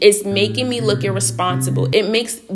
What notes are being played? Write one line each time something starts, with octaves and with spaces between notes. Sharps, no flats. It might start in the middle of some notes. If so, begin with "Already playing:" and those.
A2
C3
A#2
C3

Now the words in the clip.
It's making me look irresponsible. It makes